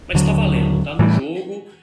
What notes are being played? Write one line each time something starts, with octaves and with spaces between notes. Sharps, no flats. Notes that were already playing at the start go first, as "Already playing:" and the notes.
D#2 D3 F#3
A2 E3 G3